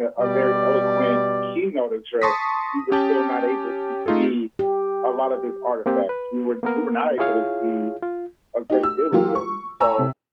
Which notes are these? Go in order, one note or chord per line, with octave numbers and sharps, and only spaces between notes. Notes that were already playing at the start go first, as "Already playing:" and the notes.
B2 G3 D5
A5 C6 C#6 D#6 A#6 B6
C#4 G4 G5 A5
A3 D#4 F4 G#4 A4
G4
A#3 C4 G4
B4
A#3 B3 A#4
E4 F4 G#4 C#5 F5
F4
D#4 F#4 G4
E6
E3 F#3 A#3 F4 G4
C#6
G#5 A#5 C#6 E6
C3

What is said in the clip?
a, a very eloquent keynote address, we were still not able to see a lot of his artifacts. We were we were not able to see a great deal of them. So